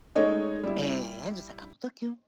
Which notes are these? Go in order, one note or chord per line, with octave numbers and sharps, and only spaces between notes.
G#3 A3 D#4 C#5 D#5
G3 E4